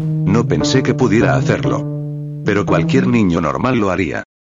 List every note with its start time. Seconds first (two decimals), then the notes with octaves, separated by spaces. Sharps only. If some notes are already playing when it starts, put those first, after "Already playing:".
Already playing: D#3
0.42 C3
0.50 C#3
0.61 D3
1.21 C#3
1.26 C3
1.42 D#3
1.51 D3
1.64 D3
2.45 F3
2.57 E3
2.68 D#3
2.80 E3
2.94 F#3